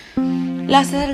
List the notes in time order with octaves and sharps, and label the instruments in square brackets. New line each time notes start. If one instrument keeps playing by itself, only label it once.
[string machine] F3 [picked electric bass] C4